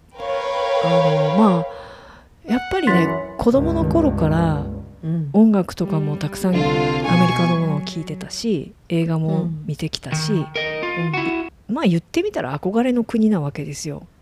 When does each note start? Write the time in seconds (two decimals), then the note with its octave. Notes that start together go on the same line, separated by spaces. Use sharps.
0.18 A#4 B4 C#5 F5 G5 B5
2.49 F#5
2.87 F#2 E3 C#4 C6 A6 B6
3.51 C#2 G2
5.80 G3
6.49 C2 D3 F4
7.04 B2 G#5 C#6
7.53 F#3
10.12 D#3
10.56 A#4 D#5
10.83 F4
11.14 E4 F#4